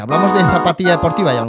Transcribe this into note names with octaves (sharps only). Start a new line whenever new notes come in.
G#3 B3 D#4 F#4 D#5 D#6
F#6
F5 F6
A#3 D4 F4 G#4 F#5 F#6